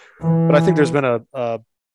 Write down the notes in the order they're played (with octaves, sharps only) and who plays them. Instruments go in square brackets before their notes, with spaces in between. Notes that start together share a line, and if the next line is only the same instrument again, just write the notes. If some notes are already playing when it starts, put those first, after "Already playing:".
[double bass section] E3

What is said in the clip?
but I think there's been a a,